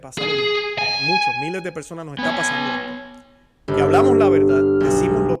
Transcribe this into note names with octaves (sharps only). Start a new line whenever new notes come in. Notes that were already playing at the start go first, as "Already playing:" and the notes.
G#4
G#5
B3 C#5 G#5
G1
F6
B1